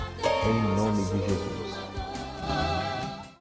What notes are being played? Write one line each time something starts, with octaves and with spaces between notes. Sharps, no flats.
A#4 C#5 D#5